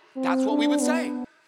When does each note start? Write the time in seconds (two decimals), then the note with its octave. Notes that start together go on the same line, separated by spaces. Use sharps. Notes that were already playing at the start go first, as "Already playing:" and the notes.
0.17 C4
0.49 D4
0.81 B3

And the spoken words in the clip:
That's what we would say.